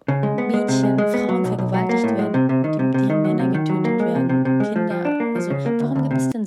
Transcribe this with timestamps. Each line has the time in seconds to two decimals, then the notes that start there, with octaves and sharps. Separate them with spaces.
0.08 C#3
0.23 G#3
0.38 B3
0.54 G#3
0.68 C3
0.83 G#3
0.98 G#3
1.14 B3
1.29 F#3
1.44 B1
1.59 B1
1.74 F#3
1.89 A#3
2.04 A2
2.19 G#3
2.34 C3
2.49 C3
2.64 D#3
2.79 C3
2.94 C3
3.10 D#3
3.24 F#3
3.39 C3
3.54 D#3
3.70 F#3
3.85 A#3
4.00 G#3
4.15 C3
4.29 C3
4.45 C3
4.60 G#3
4.76 F3
4.90 F3
5.05 D4
5.20 A#3
5.35 F3
5.50 C#3
5.66 A#3
5.80 D2
5.95 D2
6.11 C3